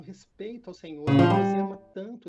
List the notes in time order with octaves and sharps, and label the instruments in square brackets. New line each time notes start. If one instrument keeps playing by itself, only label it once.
[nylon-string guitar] C#3
F3
G3